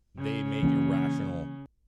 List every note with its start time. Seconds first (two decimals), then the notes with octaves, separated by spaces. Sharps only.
0.18 C#3
0.63 E3 A#3 C#4